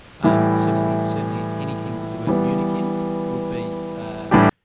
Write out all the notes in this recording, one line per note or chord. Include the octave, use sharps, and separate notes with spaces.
A2 E3 G3
E3 G3 B3
A2 E3 G3 D4 G4